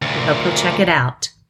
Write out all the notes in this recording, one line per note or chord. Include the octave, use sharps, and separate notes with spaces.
D2 A#2